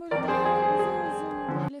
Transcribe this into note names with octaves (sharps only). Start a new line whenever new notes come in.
F2 D#3 A#4 D5
G#4 C5
G#4
G#4
G#4
D3 F3